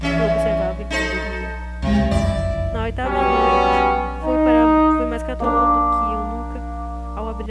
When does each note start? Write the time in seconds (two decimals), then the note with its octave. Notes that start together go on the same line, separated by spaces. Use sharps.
0.01 E2 C#4 E5
0.90 D#4 A4 C5
1.82 C#2 C3 F3 G#3
2.11 F#1 F2 E4 D5
3.04 F#3 G3 B3 C#4
4.23 D#4
5.40 A#3 D4